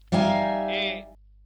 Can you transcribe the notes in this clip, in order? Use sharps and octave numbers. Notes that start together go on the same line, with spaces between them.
G3 D#4 E5 F5 G#5